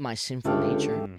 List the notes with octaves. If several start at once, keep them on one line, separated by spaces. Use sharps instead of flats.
C#2 D3 A3 G4 F5